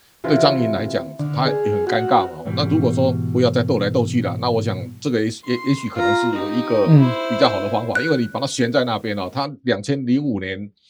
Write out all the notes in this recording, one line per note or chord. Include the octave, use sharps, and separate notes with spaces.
C3 E3 F4 A#4
D3
G#4
F#4
G#2 B2 E3 G3
C6
F4 A#5
D#4 G4
E4 C5
F#6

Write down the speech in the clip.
对张银来讲，他也很尴尬嘛。那如果说不要再斗来斗去了，那我想这个也也也许可能是有一个比较好的方法，嗯、因为你把它悬在那边了，他两千零五年。”